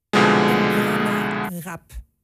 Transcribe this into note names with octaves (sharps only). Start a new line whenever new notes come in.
C2 B2 D3 F3 G#3